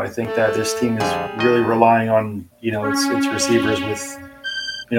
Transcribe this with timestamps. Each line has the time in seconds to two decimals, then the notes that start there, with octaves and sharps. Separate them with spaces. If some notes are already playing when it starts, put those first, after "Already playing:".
0.23 A3 A4
1.00 F2 D3 G3 G#4
1.39 D#3 D#5 A5
2.82 C#4
4.44 G6